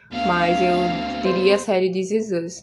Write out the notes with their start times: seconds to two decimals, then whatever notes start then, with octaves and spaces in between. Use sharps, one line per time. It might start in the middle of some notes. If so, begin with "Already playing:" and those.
0.13 D2 B3 C4 F5
1.25 C5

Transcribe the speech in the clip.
Mas eu diria a série Is Us.